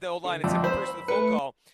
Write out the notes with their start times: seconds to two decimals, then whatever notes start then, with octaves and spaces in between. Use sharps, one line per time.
0.25 D3
0.44 F2 D5 E5 G5
0.64 C5 B5 E6
1.08 A3 B4 C#7